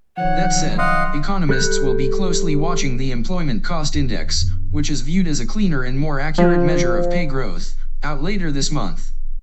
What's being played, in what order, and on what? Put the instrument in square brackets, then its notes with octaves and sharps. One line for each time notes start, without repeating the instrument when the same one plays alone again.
[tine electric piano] D#3 F3 [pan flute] C#5 [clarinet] F#5
[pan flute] F#3
[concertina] D#5 F5 F#5 [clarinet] C6
[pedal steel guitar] G3 A4 F#6 G6
[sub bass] D#2
F#2
[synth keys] F3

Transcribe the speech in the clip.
That said, economists will be closely watching the Employment Cost Index, which is viewed as a cleaner and more accurate measure of pay growth, out later this month.